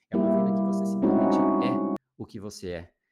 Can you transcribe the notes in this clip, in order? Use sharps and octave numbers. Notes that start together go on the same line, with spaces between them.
G3 A#3 E4 G4
G#3 C4 C#4 D#4 E4 F#4